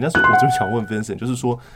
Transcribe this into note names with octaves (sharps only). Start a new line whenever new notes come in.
F#6
C6
F#5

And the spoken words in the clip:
但是我这边想问 Vincent，就是说